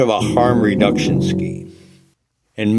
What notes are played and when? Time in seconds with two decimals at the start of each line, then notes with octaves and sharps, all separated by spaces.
0.19 E2 B2 G#3 C4 D#4
0.48 B2 G3 C4
0.77 D#2 D3 F3 G#3 B3
1.06 F#2 C#3 E3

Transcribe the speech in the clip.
of a harm reduction scheme. And